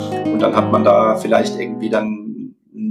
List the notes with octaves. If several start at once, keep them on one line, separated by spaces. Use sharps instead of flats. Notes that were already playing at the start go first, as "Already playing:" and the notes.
Already playing: G#2 D#3 A#3
F#4
D#4
E4
G#2 D#3 F#3 F#4
F#4
B2 G#3 B3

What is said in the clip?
Und dann hat man da vielleicht irgendwie dann,